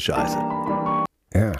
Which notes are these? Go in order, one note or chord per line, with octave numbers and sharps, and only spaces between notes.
E3 G3 A#3 D4 A5
A#5
B5
E3 G3 A#3 D4 B5
C#6